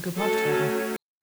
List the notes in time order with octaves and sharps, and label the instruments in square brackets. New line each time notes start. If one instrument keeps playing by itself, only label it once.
[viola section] F#3 A3 C#4 A4